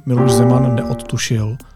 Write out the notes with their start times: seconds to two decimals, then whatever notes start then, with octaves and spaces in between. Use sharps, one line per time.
0.17 A#2 G4